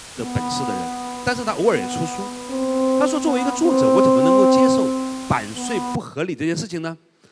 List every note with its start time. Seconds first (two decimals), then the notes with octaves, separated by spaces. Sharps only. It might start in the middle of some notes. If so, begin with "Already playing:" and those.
0.19 B3
1.73 B3
2.50 C4
3.25 B3
3.64 C4
5.56 B3